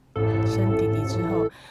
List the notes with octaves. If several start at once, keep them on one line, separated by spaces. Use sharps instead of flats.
A1 A4
A1
A2
A1
A1
A1
E3